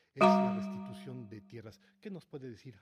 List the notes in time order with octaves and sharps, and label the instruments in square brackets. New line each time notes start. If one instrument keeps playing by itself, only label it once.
[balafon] G3 F#4 F5 A#5 D6